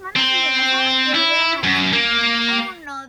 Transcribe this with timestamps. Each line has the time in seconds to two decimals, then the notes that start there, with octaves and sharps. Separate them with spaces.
0.16 C4
1.15 E4
1.63 F#2
1.93 A#3